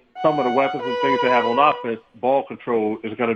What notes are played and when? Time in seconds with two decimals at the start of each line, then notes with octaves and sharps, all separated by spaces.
0.17 F#5
0.82 B4 B5